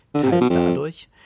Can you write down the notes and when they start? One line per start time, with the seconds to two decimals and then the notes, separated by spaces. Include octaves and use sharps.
0.14 D3
0.23 C3
0.32 F3
0.41 B2
0.50 F2